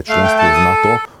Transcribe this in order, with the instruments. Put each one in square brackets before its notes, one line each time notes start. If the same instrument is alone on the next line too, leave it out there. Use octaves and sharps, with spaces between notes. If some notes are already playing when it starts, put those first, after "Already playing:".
[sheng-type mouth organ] A3 F5
G5
A4 A5
D#6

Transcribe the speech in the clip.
členstvo v NATO